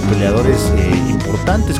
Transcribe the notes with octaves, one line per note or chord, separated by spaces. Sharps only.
G2
D#3 G#3
C3